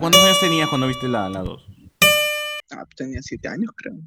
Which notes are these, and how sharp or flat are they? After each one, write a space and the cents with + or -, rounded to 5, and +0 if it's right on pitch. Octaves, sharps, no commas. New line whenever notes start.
D5 -35
D5 +30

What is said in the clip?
cuántos años tenías cuando viste la, la dos? Ah, pues tenía 7 años, creo.